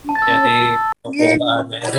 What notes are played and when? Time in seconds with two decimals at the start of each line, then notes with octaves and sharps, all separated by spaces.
0.09 A5
0.15 A6
0.22 E6